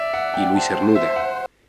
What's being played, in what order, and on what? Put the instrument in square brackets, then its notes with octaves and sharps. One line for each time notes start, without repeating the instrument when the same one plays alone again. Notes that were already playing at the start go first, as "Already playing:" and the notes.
Already playing: [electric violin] D5 [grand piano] E5
[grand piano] F#5
G5
[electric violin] C5 [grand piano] A5
[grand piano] E5
F#5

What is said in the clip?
y Luis Cernuda.